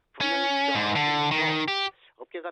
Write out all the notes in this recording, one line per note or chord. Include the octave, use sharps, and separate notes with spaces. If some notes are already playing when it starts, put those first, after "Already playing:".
C#4
G#2
D3
D#3
G4